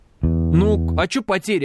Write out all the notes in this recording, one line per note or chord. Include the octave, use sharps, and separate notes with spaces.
E2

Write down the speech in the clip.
Ну, а что потери?